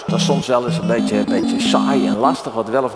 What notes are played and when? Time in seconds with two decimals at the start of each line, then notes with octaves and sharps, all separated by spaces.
0.09 E3 G3
0.68 E3
0.83 F3
0.98 G#3 C4
1.12 G#3 C4
1.28 A#3 C#4
1.38 E4
1.44 A#3 C#4
1.60 A#3
1.66 G#3 C4
2.25 C4